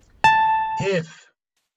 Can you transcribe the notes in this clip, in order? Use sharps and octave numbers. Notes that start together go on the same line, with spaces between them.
A5